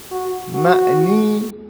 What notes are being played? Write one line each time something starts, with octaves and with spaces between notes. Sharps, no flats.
F#4
F#4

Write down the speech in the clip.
معنی